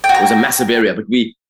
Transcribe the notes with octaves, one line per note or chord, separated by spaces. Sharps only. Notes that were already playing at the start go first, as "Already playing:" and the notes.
G5
F#4
A#5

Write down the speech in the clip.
It was a massive area, but we